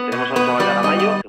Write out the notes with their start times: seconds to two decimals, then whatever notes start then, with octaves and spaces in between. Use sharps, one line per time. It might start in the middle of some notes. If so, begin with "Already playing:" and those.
Already playing: B3
0.12 B2
0.36 B3 B4
0.60 G3 D5
0.83 G#2 D#5
0.99 D#5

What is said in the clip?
tenemos a un chaval de Aramayo que